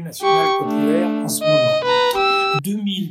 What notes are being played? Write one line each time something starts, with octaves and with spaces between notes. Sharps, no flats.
G4 C#6
A3 D4
D#5
B4 A#5
G4 E6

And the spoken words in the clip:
nationale populaire en ce moment. 2000